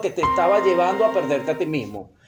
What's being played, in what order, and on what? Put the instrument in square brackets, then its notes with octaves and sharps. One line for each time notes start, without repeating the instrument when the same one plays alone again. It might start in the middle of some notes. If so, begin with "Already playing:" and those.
[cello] C4 A#4 [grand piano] C6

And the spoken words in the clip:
que te estaba llevando a perderte a ti mismo?